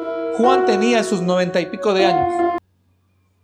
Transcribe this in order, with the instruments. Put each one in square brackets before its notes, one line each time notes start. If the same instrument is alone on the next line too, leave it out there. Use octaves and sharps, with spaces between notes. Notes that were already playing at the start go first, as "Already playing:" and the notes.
Already playing: [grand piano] E4 [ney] A#4
[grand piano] F#4
[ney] C#5
[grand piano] F4 [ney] F#5
[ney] F5
[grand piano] F4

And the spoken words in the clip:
Juan tenía sus noventa y pico de años.